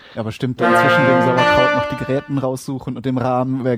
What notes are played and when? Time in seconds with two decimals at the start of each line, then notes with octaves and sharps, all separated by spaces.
0.59 A#2 F3
1.37 D4